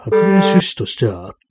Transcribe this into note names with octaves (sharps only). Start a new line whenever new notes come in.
G3 A4
A4